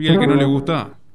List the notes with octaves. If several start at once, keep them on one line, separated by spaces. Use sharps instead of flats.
E3
G3
B3
C#3